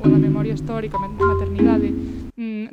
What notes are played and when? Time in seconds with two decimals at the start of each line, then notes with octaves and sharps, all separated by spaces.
0.04 D3 D#3 C4 D4 D#4 F#4
0.94 B5
1.18 F2 G4 C6 F6
1.59 G#3 A#3 C4 C#4 E4 G#4